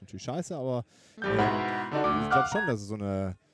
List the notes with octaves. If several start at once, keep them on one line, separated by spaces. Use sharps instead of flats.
A#1 G3 G6
G#2 B2 E4 B4 F#5 B5
D3 D4 D#4 F#4
D2 D6
F5 F#5 D6 F6 F#6
A#5 G#6